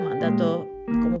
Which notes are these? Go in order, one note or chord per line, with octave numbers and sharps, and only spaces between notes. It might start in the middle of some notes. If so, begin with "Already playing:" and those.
Already playing: G4
A#2 G#3
D#3 A#3